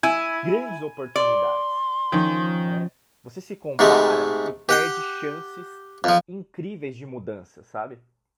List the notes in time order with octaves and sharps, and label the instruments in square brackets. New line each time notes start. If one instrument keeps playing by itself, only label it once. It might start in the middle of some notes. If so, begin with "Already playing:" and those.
[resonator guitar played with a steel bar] E4 [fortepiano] G#5
[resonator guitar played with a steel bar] D5 [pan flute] C6
[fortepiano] D#3 [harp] F3 C#4
[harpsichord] G#2 C3 G#3 A3
G4 F#5 G5
F2 F3